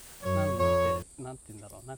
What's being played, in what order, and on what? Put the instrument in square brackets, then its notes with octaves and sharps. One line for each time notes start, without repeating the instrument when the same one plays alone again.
[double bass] F#2 [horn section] C#5
[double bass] F2 [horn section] C#5